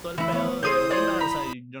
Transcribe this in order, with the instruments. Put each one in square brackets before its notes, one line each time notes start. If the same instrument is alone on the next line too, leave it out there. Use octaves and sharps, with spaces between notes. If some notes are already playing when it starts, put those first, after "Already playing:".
[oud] D2 [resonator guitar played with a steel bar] E3 E4
[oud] B3 C#5
[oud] E3 [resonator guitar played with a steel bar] G#4 A4 C#5 [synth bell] C5 D#6 G6
[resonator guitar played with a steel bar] F4 C#5 D5
[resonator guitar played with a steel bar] A#5 [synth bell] B5